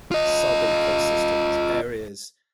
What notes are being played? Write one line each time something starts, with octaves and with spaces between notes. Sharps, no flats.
F4 D#5